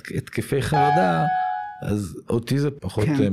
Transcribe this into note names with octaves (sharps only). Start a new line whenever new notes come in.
F#5 G#5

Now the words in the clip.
התקפי חרדה, אז אותי זה פחות כן.